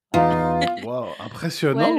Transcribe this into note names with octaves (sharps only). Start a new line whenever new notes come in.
E2 D#4 F4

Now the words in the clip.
Voilà. Waouh, Ouais, impressionnant.